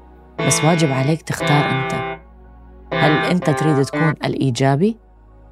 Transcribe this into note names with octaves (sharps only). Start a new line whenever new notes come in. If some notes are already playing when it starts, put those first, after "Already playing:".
E3 A3
C3 E3
C3 E3
C3
D3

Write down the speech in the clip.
بس واجب عليك تختار أنت. هل أنت تريد تكون الإيجابي؟